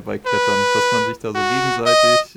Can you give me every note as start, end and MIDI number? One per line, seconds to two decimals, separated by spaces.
0.27 1.11 71
1.35 1.78 66
1.86 2.19 75